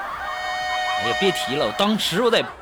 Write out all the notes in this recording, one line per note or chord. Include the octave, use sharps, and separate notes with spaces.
D#5 F#5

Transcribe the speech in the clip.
哎呀，别提了，我当时我在